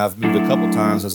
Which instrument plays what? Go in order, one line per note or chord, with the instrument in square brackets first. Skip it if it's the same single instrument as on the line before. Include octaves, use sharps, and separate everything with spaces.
[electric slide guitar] F#3 A3 D4 E4 A4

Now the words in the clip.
I've moved a couple times as